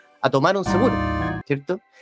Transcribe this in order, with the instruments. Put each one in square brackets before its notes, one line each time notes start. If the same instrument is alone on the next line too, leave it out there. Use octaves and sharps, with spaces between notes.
[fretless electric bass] A#1 A2 G3 [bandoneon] D#4 F4 D5 [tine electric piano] F#5 A#5
[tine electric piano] D#2
E3 F#5 G#6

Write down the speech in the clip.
tomar un seguro, ¿cierto?